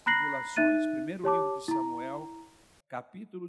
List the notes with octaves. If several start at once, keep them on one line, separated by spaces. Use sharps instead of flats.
A#5 B5 F#6 A#6 C7 F#7
D#4 E5 F#6 A6 D#7
G4 C#5 A5 D6
E4 A#5